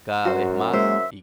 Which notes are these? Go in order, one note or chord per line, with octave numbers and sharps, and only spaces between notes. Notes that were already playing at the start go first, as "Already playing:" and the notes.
F#2 F#4 C5
G#3 A#3 C5 E5